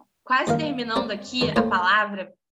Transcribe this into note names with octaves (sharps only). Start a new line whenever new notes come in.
G2 D#3 A#3 F5
G3 C4 D5
G2 D#3
A2 A#3 C5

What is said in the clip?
quase terminando aqui a palavra,